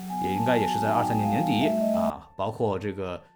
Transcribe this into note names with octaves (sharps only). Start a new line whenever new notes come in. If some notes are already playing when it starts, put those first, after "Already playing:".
Already playing: F#3
B3 G#5
A5
F#4
G#5
D#4 G5
G3 F5
A3 E5
D#5